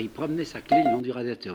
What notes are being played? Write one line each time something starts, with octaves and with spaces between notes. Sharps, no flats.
F5
F5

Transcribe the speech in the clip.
Il promenait sa clé le long du radiateur.